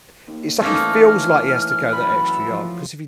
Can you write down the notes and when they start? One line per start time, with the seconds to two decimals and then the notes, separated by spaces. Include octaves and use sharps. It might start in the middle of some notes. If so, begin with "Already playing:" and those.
0.27 D#2
0.61 E3 A3 A#3 C#4 D#4 F6
1.92 F#2 B5
2.24 E5 E6
2.46 F3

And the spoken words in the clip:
it's like he feels like he has to go that extra yard because if he